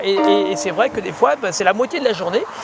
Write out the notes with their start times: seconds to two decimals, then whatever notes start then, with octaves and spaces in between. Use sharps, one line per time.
0.16 D#4 D5 F5 A#5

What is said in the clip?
Et, c'est vrai que des fois, ben, c'est la moitié de la journée,